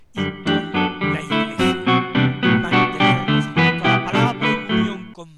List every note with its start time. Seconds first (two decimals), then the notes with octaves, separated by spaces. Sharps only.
0.17 F#2 D3 G3
0.45 F#2 E3 A3 D4 G4
0.74 F#2 F#3 B3 D4 A4
1.01 E2 D3 G3
1.30 D3 A3 E4
1.58 G2 F#3 C4 F#4
1.87 B2 F#3 C4 F#4
2.15 E2 C3 G3 B3 D4
2.43 B1 A2 F#3 B3
2.71 B2 G3 B3 D4 F#4
3.00 C2 B2 G3 D4 G4
3.28 D2 D3 A3
3.56 F#2 E3 B3 E4 B4
3.84 B2 G3 B3 E4 G4
4.12 C2 B2 G3 D4 A4
4.41 D3 A3 E4 B4
4.69 A2 F#3 A3